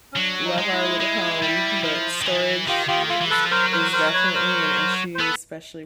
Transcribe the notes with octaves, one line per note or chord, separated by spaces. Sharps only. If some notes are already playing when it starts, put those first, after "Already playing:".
C#4
F#3 D4
D#4
G#3
E4
G#3
G3
F3
D#3
E3
D#3 F4 G4
D#3 F4 G4
E3 F4
E3
F3 A4 B4
F#3 A#4 C5
A#4 C5
A#4 C5
B4 C#5
A#4 C5
C5
B3 A4 B4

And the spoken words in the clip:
love our little home, but storage need the storage is definitely an issue, especially